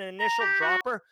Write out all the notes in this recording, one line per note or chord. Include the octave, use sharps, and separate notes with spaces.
A#5
G4
F#4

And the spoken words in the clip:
initial dropper.